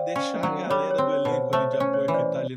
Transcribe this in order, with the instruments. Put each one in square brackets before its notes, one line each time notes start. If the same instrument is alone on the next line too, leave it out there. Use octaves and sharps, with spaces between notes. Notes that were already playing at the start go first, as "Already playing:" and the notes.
Already playing: [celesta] C5 D5 F5 G5
[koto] C#4
F#3
[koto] G3 [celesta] C#5
[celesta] C#5
[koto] C4
[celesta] C#5
[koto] B2
[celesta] C5
[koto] A3 [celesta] C5
[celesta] C#5
[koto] C#4
[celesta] C#5
[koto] E3
[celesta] C5 D5